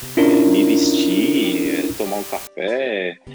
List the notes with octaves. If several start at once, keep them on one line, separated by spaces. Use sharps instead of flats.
C#4 D4 E4 F4 A#4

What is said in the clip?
é, me vestir, é, tomar um café,